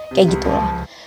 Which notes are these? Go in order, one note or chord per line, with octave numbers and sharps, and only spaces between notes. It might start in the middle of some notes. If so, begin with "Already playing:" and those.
Already playing: D#5
C3
C#2
F3
C#2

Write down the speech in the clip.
Kayak gitulah.